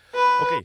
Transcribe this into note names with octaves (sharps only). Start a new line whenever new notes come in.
B4